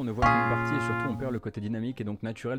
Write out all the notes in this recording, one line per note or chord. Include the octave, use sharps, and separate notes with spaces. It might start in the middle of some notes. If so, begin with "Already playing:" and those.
A#2 C#4 F4 G#4 F5 C#6 B6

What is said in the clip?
on ne voit qu'une partie et surtout on perd le côté dynamique et donc naturel